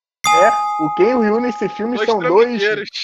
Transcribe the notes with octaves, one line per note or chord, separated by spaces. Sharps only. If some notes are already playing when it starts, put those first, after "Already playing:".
G#5 D#6 C7